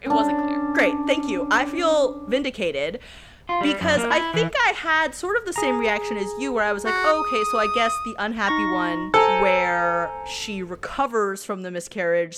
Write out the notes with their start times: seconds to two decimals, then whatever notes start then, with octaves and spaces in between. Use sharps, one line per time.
0.06 C#4 D4
3.49 F4
3.61 G3
3.81 F#2
3.97 A#3
4.10 E4
4.34 E3
5.56 G#4 A#5
6.86 F#4
7.13 D#6
8.47 D#4 C#6 A#6
9.14 A4 C5 G#5 A#5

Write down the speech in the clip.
It wasn't clear. Great, thank you. I feel vindicated because I think I had sort of the same reaction as you, where I was like, oh, okay, so I guess the unhappy one where she recovers from the miscarriage